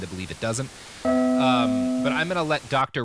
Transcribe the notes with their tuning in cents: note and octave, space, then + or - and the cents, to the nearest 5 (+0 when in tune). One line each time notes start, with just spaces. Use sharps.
B3 +45 E5 -30